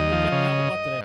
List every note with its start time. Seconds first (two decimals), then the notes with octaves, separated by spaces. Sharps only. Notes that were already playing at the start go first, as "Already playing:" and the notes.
Already playing: D#2 D#5
0.12 F3
0.32 C#3